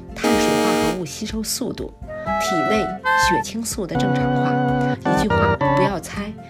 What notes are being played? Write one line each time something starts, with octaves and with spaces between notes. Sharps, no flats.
A#3 D#4 G#4
D#5
E5 G#5
F#5
C5 A5
C#3 B3 F#5
D#3 G3 C4 D5 F#5 A5
E2 G2 A#4 D5 A#5 F6
C#3 D4 C#5 A5 B5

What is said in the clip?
碳水化合物吸收速度，体内血清素的正常化。一句话，不要猜，